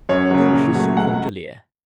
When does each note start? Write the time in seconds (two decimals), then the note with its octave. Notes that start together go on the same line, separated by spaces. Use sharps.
0.09 F#2 C#5
0.31 C#3 F#3
0.53 A#2
0.75 F#3 A3
0.97 C#2 F#5